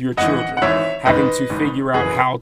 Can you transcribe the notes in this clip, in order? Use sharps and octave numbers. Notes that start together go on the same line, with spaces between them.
G#1 G#2 E3 D#5 F#5
F#5
G#1 G#2 E3 C#5 E5
A1 G#2 D#3 B4 D#5
A1 G#2 D#3
F#1 F#2 E3 G#4 B4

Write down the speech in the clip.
your children, having to figure out how